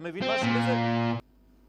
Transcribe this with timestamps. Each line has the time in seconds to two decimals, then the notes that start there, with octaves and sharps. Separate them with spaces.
0.22 C4
0.43 A#2